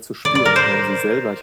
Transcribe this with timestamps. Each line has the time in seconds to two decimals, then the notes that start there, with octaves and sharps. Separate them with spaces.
0.25 D5
0.35 D5
0.46 A#4
0.56 C5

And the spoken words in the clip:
zu spüren. Ich meine, Sie selber, ich